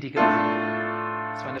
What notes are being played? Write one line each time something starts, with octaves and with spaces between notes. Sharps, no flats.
A2 A3 D4 F4 A4